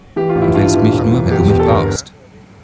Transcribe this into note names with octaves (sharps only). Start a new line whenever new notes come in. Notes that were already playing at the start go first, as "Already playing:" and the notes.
E3 G4
F4
A1
E4
G2 F4
E3
E1
E3
E2 G4
E2 G4
A4
G1 A#4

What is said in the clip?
und willst mich nur, wenn du mich brauchst.